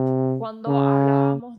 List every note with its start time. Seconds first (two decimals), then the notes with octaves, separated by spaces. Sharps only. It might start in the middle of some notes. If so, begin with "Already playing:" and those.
Already playing: C3
0.68 C#3